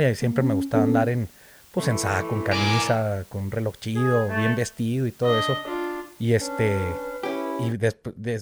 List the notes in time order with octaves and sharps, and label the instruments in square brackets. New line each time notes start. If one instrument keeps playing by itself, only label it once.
[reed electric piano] A#3
C#4
B3 C#4 D4 A4
[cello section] E3 [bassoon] A3
[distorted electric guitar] A#4 D5 [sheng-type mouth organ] G#5 D6
[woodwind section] G#4
A3
[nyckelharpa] D4 D#5
D4 F4
[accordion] C#4 D4 [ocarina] B4
[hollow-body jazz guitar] C#4 G4 [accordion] E4